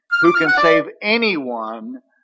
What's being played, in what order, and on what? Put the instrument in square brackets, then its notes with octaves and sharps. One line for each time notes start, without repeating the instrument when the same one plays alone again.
[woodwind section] F6
D6
F6
F#5
D5